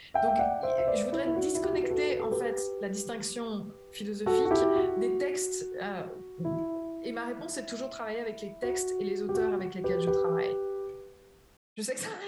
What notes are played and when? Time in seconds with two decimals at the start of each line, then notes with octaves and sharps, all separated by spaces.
0.14 E5 G5
0.28 G5
0.39 D5 F#5
0.63 C5 E5
0.78 E5
0.87 B4 D5
1.12 E4
1.27 E4
1.36 F#4
1.55 E4
1.63 G4
1.73 F#4
1.84 B4
1.91 F#4 A4
2.09 B4
2.20 A4
2.31 G4 B4
4.26 F#4 A4
4.45 F#4
4.51 E4 G4
4.75 F#4
6.45 E4
8.63 F#4
9.29 G4
9.35 F#4
9.59 F#4
9.84 G4 B4
10.07 G4 B4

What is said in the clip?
donc, je voudrais disconnecter en fait la distinction philosophique des textes. et ma réponse est toujours travailler avec les textes et les auteurs avec lesquels je travaille. Je sais que ça